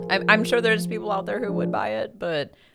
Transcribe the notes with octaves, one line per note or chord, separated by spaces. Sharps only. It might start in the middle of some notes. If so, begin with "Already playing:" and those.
Already playing: F3 G#4 A#4
F#3 G#4
F3 D4